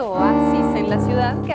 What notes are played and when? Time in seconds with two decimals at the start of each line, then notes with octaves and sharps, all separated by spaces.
0.15 D#2 D4
0.87 G#1 C#2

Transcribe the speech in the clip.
oasis en la ciudad, que